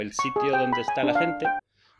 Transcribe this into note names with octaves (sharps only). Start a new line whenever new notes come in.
C#6
G#4
G5
B5
G#5
D4
F5
G5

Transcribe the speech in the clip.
el sitio donde está la gente.